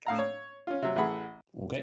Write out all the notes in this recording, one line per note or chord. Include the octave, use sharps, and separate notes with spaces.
A2 F5 A#5
C#5
C#4 F4
C3 F#3
A1 E3 A3 G#4 F#5 B5